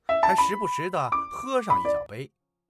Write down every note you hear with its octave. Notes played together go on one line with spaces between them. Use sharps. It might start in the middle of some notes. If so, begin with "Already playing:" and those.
E5
A5
B5
D6
B5
D5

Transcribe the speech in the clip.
还时不时的喝上一小杯，